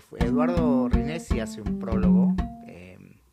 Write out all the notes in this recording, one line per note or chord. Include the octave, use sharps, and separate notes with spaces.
B3
B3
A#3
A3
G3
G3
F#3
A#3